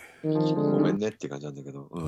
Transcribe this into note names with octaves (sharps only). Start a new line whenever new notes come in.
D#3
F3
D3 G#3
G3
D#3